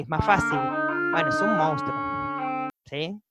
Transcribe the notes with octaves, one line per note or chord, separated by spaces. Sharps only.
D3 A3
A#3
C4
D#4
F4
D#4
D#4
C4
C#4
C4